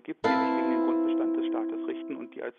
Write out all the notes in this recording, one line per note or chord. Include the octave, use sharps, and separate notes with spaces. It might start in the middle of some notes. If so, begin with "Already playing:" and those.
C4 E4 B4 F5 F#5 A5